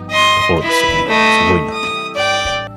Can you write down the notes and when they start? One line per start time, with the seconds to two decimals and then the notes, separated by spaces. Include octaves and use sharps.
0.11 D#5 C6
0.62 E4 B4
1.08 A3 D#5
1.73 D#6
2.17 D5 G5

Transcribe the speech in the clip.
ところですよね。すごいなと思って。